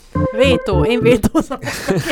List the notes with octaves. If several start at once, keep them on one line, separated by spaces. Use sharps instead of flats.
F2 D3 C5
F2 E3
D2 D3 A4
C3 E3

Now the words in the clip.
Vétó, én vétózom.